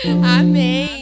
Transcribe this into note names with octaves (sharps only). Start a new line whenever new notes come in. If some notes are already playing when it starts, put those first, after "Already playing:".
F3 D4